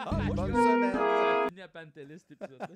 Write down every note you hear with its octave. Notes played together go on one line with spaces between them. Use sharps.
G1 C#2 G2
B3 A#4
A#3 C4 E4 G#4